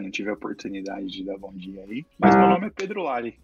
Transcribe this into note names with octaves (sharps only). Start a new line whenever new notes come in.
C2